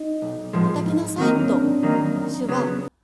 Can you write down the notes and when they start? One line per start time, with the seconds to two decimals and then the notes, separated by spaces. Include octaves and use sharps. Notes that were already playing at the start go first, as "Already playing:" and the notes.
Already playing: D#4
0.22 B1
0.53 A2 F3 G#3
0.86 G#2 D#4
1.18 D#3 F#3 A#3 C4 D#4
1.35 C#4
1.51 G#2 D4
1.83 D#3 F#3 A#3 D#4
2.16 F#2
2.49 C#3 F#3 B3